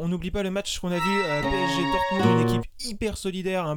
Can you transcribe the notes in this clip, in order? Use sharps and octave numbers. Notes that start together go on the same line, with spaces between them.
A#5 E6 B6
C#3 C#4 C#5 A#5
A#2 F#4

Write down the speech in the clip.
on n'oublie pas le match qu'on a vu PSG Dortmund, une équipe hyper solidaire, un